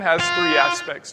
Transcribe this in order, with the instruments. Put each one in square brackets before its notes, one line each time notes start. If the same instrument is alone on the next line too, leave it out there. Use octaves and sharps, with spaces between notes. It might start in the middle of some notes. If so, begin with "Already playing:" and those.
[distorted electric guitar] F4